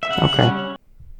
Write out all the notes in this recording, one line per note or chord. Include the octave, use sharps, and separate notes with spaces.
E5
C#3 F#5
G3 C#4